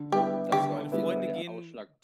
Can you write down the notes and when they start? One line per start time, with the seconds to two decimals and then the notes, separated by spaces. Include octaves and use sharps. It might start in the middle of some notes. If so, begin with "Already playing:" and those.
Already playing: D3
0.12 G3 B3 E4 G4
0.52 D3 G4
0.92 G3 B3 E4